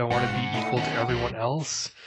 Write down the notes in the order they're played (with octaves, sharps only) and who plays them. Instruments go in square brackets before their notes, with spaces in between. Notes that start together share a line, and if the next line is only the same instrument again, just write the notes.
[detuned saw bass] F#1 [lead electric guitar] G#2 [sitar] B3 F4 F#4 [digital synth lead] F#5
[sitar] A2 D#4 E4 [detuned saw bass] A3
[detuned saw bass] D#3 [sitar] G#3 [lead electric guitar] B3 C#4
[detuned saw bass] C2 [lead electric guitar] F3 G3